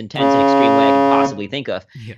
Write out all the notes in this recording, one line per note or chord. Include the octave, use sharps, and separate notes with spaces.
C#3